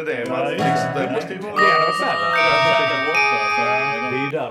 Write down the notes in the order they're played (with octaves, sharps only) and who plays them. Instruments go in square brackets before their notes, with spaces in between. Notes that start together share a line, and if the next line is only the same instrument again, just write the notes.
[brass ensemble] E3 C4 B4
[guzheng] B2 E3 F#3 [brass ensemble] C#4 F#5
[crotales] D6 D#6 A#6
[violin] E5 A#5 [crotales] G6 C#7 D7
[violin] G#4 [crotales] D7 D#7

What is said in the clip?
är det. Ja, Man, det. liksom, det måste ju vara... Det hade varit Som, värre. De käkar råttor för Ja. mig. De- Det är ju där